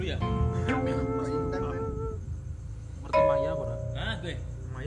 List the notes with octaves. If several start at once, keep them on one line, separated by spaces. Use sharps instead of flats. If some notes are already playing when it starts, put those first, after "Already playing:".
A#2 F#3 F4 A4 C6
C4 C#4 C5
C#5 D#5 B5